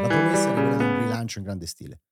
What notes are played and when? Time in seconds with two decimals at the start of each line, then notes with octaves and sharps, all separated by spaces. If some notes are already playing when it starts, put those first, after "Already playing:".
Already playing: G3
0.10 E3
0.34 G3
0.57 C#3
0.80 B3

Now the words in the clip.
La promessa era quella di un rilancio in grande stile.